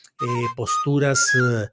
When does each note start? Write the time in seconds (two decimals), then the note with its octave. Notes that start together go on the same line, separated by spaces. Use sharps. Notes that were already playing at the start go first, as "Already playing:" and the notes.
0.20 D#6
0.27 C6
0.35 A#5
0.42 C6
0.67 D#6
1.15 F6
1.27 G#6
1.40 F6